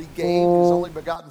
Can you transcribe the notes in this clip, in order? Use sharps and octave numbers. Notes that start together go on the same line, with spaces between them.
F3